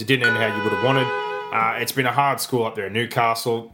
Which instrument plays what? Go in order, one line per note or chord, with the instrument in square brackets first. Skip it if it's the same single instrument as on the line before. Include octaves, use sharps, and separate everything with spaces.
[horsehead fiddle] G#4 B4 [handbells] F#6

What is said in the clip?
It didn't end how you would have wanted. Uh, it's been a hard school up there in Newcastle.